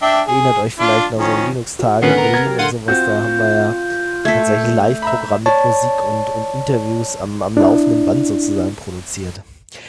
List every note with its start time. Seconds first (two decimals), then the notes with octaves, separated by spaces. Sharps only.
0.02 D4 E5 G5
0.28 G#4
0.79 D4 F4
1.18 D#3 F3 C#4
1.79 F#4
2.02 D3 D#3 B3 C#4 B4 C7
2.17 A#4
2.33 A#5 G#6 A6
2.46 F#3 G4
2.59 D3 A#4 F5 F#5 C6 D#7
2.88 C4 F4 F#4 G6
4.25 A3 A4 G#6 B6
5.02 E5 A#5 B5
5.46 C#5 D5 A5
7.57 D4 E4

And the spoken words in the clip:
erinnert euch vielleicht noch so Linux-Tage in Berlin und sowas. Da haben wir ja tatsächlich Live-Programm mit Musik und, und Interviews am, am laufenden Band sozusagen produziert.